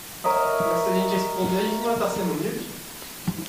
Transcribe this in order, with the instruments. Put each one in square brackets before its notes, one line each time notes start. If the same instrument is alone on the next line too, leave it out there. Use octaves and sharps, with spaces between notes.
[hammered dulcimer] A#4 C#5 D#5 E5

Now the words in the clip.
Mas se a gente responder, a gente não está sendo humilde?